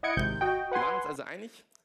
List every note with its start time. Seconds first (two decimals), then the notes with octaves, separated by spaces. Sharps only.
0.03 E4 D#5 F#5 G#6 C#7 D7
0.17 G#1 C3 G6
0.41 F#4 D#5 G5
0.72 B4 F#5 G#5 C6